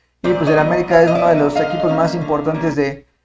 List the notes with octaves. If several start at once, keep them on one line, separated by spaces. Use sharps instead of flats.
A#2 C5 D5
C#5 D#5
F#3 B3
A#2 F5
E5
D#5
D5 E5
F#3 B3
D3 D#5 F5
G3 A#3 C#4
D3
G3 A#3 C#4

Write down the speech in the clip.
y pues el América es uno de los equipos más importantes de,